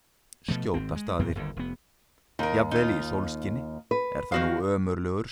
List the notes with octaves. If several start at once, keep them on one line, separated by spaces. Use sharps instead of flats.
B2 F3 A3
G#1 C4
G#3
F#2 A#2 C4
G1 D#2 A#2 D3
F1 B3
D#2 D#4 A#4
D#4 F4
B4
D#3 F#4 F5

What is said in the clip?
skjóta staðir. Jafnvel í sólskinni er það nú ömurlegur